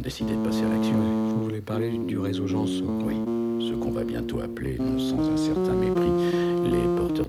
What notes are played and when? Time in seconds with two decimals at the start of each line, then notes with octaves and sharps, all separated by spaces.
0.20 A2
1.73 A#2
2.03 F2
2.11 F#2
2.49 F#2
2.87 A2
3.26 A#2
4.79 C3
5.18 D#3
5.56 F#3
5.95 F3
6.33 F3
6.70 F3
7.09 D#3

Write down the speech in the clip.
décidé de passer à l'action. Vous voulez parler du réseau Janson? Oui, ce qu'on va bientôt appeler, non sans un certain mépris, les porteurs